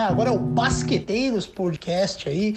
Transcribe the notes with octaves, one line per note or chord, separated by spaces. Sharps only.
D#2 B2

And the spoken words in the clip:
Agora é o Basqueteiros Podcast aí.